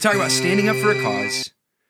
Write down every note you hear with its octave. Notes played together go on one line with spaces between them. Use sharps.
C3 B6 D7 D#7